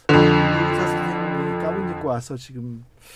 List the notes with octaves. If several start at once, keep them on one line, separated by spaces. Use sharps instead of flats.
F2 D3